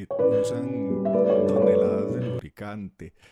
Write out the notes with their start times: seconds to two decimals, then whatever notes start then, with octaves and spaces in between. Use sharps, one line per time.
0.11 C#5
0.19 A1 B4 D5
0.42 C#4
0.66 C#4
0.90 G3
1.05 E5
1.13 A3 B4 D5
1.24 D5
1.29 A4 C#5
1.37 G2
1.46 A4
1.56 C#5
1.61 A3 B4 D5
1.85 A3
2.09 B1